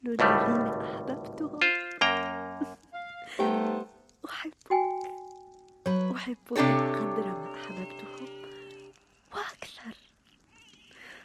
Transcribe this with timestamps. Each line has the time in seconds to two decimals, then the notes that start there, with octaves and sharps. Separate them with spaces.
0.19 G#1 C#2 A2 G3 A3
1.62 F4 C5
2.01 F#2 A#3 G5 A#5
2.93 F5
3.39 G3 A3 B3 D#4 G4 C5 G5
4.70 F#4 G5 G#5
5.86 F#3 B4 C#5
6.56 C3 D4 G4 A4 C#5